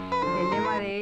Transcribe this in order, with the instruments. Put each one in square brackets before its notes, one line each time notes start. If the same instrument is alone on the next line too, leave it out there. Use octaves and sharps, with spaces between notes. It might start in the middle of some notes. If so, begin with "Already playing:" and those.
Already playing: [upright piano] F#2
[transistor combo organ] B4
[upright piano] D3 F3 [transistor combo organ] C5
[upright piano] A2 [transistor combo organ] A#4
[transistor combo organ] B4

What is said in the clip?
El lema de